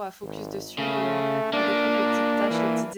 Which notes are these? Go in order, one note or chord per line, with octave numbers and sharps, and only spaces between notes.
G#1
C#3 A3
A#3 D4 D5
E3